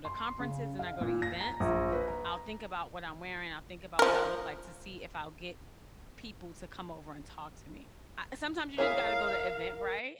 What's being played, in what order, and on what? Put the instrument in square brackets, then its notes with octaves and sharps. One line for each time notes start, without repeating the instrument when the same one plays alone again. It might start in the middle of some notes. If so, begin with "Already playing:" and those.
[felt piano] C6
C#3
F5
A#2
A#6
A#5
A#1
B4
A#5
[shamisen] F3 A#4
[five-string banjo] E4 G#4 C#5 [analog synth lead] A#4 [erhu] F5